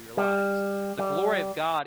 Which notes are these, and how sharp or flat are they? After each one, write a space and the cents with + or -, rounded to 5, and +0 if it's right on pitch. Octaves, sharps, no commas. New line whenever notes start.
G3 +20
G3 -15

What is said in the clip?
your lives. The glory of God,